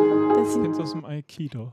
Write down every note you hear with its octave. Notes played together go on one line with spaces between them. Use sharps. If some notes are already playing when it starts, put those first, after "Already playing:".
Already playing: G#2 D#3 G#4
G#2
G#4